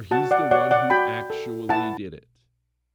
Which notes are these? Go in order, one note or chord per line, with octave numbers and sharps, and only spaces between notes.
F#4 F#5 A5
D5 F#5
C#5 D5 F#5
D5 F#5
F#4 G5 B5
A4
E4 F#5 A5